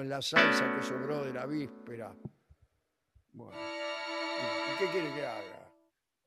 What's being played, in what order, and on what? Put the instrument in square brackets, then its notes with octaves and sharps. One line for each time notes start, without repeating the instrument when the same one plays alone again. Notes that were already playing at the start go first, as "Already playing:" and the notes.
[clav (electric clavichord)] A3 B3 C#4 F#4 D5 A5
[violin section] E4 D5 A5 F6 A#6 C#7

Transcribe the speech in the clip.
en la salsa que sobró de la víspera. Bueno, ¿y, y qué quiere que haga?